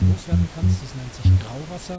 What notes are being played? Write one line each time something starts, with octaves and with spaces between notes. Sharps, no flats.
F#2
F2
F#2
F#2